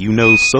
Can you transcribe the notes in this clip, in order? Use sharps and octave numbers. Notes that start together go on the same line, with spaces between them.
D#6